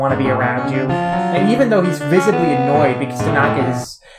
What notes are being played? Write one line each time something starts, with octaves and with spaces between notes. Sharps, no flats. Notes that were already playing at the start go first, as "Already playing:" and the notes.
G#2 D4
A2 C#4
B2 A3
C#4
C#3
D4
F3 F4
F#3
D3
D4
D4
C#4
B3
A2
B2
G#2
A2 A3
B2
A2 G#3
B2 F3